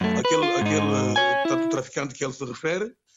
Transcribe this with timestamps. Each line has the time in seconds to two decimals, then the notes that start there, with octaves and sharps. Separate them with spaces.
0.01 F#2 A3
0.25 B4
0.43 F4
0.61 G#2 D#4
1.16 C#5 G#5
1.45 E4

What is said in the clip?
aquele, aquele portanto, traficante que ele se refere